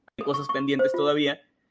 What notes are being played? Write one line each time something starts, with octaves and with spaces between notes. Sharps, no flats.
A4
C#6
C#6
C5
F4